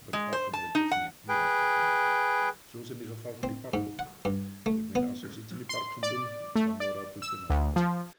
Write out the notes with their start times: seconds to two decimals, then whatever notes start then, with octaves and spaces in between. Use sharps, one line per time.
0.13 G#3
0.33 C5
0.53 A5
0.75 D#4
0.91 F#5
1.29 G#4 B4 G5
3.43 C4
3.74 G#2
3.99 F#5
4.25 G2
4.66 A3
4.95 B3
5.69 C6
6.03 D5
6.56 A3
6.80 D5
7.22 E6
7.50 D2
7.76 F3